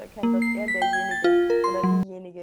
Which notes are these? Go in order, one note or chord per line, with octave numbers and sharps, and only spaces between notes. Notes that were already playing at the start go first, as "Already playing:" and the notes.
A#3
C7
B6
G5
G#6
A6
F4
A#4
C6
F#3